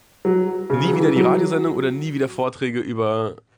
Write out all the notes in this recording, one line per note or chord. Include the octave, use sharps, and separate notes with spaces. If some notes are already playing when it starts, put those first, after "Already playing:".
F#3
C#3
F#3
E3
F#3